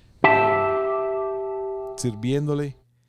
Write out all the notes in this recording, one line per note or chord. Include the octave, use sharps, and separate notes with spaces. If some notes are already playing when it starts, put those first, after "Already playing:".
G4 E5 A5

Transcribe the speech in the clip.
eh, sirviéndole,